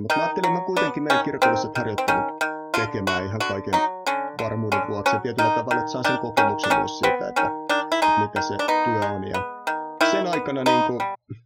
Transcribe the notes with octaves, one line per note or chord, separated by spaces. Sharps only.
D#3 D#4
F#3
B3 D4
D#3 C#4
D#3 C4
D#3
C4
D#3 C#4
D#3
D3 F4
D3 F#4
D3 F#4
F#3 D#4
D3 C#4
D3
D3 C#4
F#3 C#4
D#3 D#4
D#3
D#3 D4
D#3 C#4
D4
D#3 C#4
B3 C4
D#3 C#4
D#3 D4
E4
G#3 D#4
D#3
D4
B3 D#4
G#3
B3
D#3
D#3 E4
B3
B3 D#4
G3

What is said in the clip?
Mutta mä ajattelin, että mä kuitenkin meidän kirkolliset harjoittelut tekemään ihan kaiken varmuuden vuoksi ja tietyllä tavalla, että saan sen kokemuksen myös siitä, että, että mitä se työ on. Ja sen aikana niin kuin,